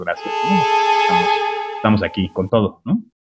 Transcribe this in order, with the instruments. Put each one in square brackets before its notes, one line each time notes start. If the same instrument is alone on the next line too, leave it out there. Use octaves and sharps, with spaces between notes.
[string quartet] G#4 A4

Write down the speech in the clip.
gracias, ¿no? Estamos, estamos aquí con todo, ¿no?